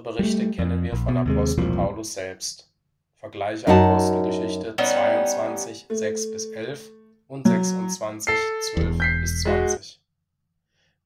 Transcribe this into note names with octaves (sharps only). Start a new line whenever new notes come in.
G3 A3
F2
A#1
B2
D#2 C3 G#3
E1 C2 A#2 F3
F#2 D#4 F#4 F#5 A5
G3 B3 C#4 D#4
A3
F#3
A4 C7
E1 E2
G6 B6 C7
G#3 F#4